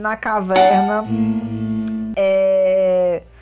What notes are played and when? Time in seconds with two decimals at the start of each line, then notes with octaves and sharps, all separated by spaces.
0.56 F#5 A5
1.06 A2 A#3
1.44 A2